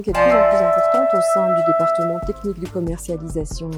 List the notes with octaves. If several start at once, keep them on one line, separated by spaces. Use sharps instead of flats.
F3 D5 G#5 A5
E5